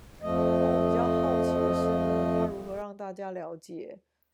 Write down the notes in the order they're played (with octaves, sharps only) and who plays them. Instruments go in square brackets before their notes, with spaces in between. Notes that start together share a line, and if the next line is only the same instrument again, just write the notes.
[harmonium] F2 F3 A3 D#5